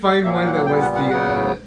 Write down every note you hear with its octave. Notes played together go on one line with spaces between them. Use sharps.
A#2 F#3 A#3 E5
F#5
F#5
F#5
A#2 G3 B3 G5
F#5
F#5
C#3 F#3 B3 F#5